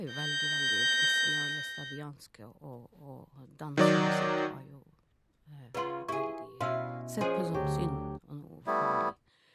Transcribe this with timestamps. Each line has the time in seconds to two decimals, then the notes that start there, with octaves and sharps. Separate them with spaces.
0.13 G6 A#6
3.77 D#3 F#3 D5
5.75 C#3 F4 B4 F#5 C6
6.08 E4 G4 G#4 C#6
6.60 B2 C#4 E4 F5 C6 E6
7.21 F3 C#4 G#4 C5 D#5 C6
7.54 D2 D3 F#3 G4
8.67 G3 A3 B3 E4